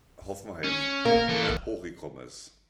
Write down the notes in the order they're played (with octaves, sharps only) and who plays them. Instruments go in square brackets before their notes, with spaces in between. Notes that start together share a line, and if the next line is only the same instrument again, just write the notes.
[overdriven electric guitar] C#4
[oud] A#3 [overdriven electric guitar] A#4
[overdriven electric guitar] E3 A4